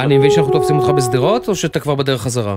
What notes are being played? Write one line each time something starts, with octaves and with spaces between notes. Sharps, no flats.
G#4
F#4